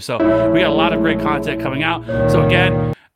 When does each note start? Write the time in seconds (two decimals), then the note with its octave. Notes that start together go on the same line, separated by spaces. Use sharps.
0.20 A#1 G#3 A3 E4 C#5
2.09 C#2 G2 A#2 D#3 C#5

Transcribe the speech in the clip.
So we got a lot of great content coming out. So again,